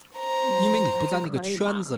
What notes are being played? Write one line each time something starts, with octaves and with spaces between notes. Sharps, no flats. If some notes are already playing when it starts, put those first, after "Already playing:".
C5 A#5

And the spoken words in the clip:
嗯因为你不在那个圈子。